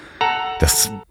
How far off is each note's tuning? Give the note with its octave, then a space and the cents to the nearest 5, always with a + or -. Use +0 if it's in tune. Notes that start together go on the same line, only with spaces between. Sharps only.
A4 +5 F#5 +10 A#5 +0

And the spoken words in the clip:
das